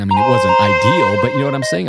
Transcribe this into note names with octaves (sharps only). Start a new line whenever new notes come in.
A#5
C5 G#5
A#5
D#5